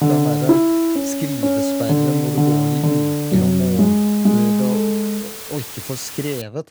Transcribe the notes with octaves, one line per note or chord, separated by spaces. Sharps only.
D3
E4
C#4
C#4
D3
D3
D3
F#2
G#3
G#3
A4